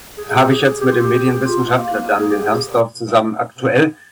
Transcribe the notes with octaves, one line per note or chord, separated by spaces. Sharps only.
G#4
G4
G#4
G4
F4
G4
G#4
G4
F4
A#3
G#4
G#4
G4